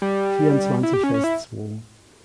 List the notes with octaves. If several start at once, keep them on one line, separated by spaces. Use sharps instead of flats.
G3
E4
G4
C#4
C#4
E4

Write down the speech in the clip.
24, Vers 2.